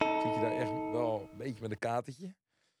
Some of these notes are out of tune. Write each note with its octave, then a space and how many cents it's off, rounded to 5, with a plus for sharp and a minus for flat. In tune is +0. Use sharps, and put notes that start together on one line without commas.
D#4 +25 A4 +0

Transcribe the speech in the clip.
Zit je daar echt wel een beetje met een katertje.